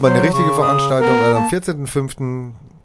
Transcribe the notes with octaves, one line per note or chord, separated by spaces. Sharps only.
F#3 C5
C#3 C#6
D#6
B3 A#4
A#3 A5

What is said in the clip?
mal eine richtige Veranstaltung an. Am 14.05.